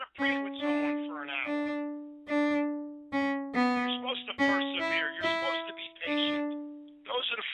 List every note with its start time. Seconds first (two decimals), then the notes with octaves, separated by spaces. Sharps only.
0.19 C#4
0.60 D4
1.45 D4
2.28 D4
3.13 C#4
3.54 B3
4.38 C#4
4.80 E4
5.22 E4
6.06 D4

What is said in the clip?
to pray with someone for an hour. You're supposed to persevere. You're supposed to be patient. Those are the